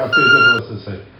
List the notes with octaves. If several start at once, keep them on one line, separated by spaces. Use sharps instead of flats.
F6